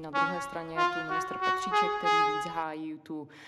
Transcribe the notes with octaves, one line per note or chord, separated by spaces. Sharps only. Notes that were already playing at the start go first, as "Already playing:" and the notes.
C#4
F4
F#4
F#4
G#4
G#4